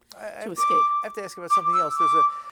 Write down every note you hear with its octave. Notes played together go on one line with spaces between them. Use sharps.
D6
D6
E6
D6